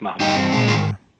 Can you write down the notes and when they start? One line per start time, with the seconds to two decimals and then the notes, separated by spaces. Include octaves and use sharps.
0.20 G2 D#4 G4
0.36 C4
0.52 G#3
0.68 D#3 F4 G#4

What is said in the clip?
machen. Hm